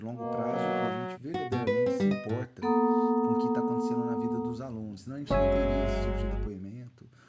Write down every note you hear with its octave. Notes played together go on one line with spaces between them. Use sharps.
B2 A#3
F#3
F#4
B2
B4
C4
G3
D#5
A2
A#3 B3 A4 F#5 A#5 D#6
G1 F#2 F#3 G#3 C#4 C#5 E5 G#5